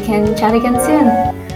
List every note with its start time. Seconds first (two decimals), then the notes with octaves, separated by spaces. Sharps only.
0.12 A#4
0.32 D#5
0.48 D6
0.72 A#4 C5 D5 F#5
0.90 D#5 A5
1.04 C#5 F#5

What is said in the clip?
can chat again soon.